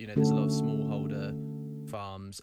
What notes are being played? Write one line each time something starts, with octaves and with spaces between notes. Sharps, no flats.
D3 A3 C#4 F#4 A4